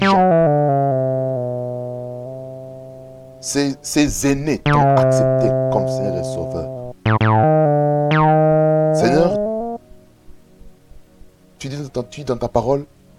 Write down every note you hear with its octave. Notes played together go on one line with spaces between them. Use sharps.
G3
F#3
E3
D3
C#3
C3
B2
C3
D3
E3
D#3
D3
C#3
C3
B2
A2
A2
D#3
D3
D#3
F3
F#3
G#3
A3
A#3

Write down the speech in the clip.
gens, ces, ces aînés t'ont accepté comme Seigneur et Sauveur. Seigneur, tu dis dans ta parole